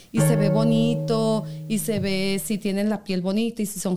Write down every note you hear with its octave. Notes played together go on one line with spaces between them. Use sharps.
D#3 G#4 A4 C#5